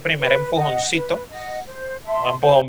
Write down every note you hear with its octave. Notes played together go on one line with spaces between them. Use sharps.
B4
D#5 F#5
B4
D#5 F#5
C5
E5 A5 C6
C5